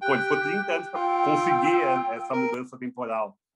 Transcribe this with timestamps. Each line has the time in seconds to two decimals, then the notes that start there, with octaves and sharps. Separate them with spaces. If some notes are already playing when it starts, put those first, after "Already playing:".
0.02 G4 G5 F#6
0.94 F4 G5 E6
2.32 A#4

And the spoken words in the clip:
Pô, ele foi 30 anos para conseguir essa mudança temporal,